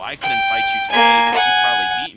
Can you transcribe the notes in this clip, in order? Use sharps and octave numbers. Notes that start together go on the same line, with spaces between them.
G5
A#3 G#5
F#5 G#5